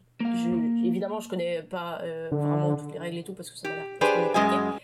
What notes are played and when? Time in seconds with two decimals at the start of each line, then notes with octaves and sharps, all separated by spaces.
0.20 A#3 F5
2.32 D3
3.65 G4
4.01 D4 G4 G#4 B4 C5 D5
4.34 F#2 G#3 D#5 G#5